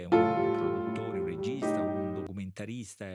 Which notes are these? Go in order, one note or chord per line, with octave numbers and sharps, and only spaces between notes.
A2 F4 A4
G3
G3
A2
G3
G3
A2 D#4 G4
G3